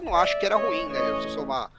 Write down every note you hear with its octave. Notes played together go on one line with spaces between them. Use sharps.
D5 E5
E3 A3 C#4 C#5 D#5
C#5 D#5